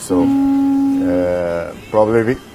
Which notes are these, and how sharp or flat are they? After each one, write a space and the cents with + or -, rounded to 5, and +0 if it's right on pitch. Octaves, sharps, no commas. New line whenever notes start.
C#4 -15